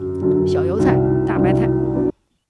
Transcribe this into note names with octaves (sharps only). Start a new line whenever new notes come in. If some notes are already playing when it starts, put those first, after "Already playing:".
Already playing: F#2 D3 F#3
F#2 D3 F#3
C2 C3 D#3 F#3
C2 C3 D#3 F#3
F#3 B3 D4